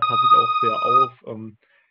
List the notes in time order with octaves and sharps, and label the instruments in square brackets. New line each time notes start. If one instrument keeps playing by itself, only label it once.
[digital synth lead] D#6